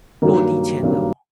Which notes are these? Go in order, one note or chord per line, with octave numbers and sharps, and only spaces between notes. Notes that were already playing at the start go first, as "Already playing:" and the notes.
G2 D#3 F#3 A#3
G2 D#3 F#3 A#3